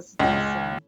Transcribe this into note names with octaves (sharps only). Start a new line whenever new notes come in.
C#2